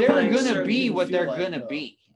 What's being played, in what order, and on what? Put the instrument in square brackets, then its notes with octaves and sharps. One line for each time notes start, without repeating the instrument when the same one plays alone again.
[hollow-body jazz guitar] B3 C#4 G4 A#4 C5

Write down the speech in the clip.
they're like gonna be what they're like, gonna though. be.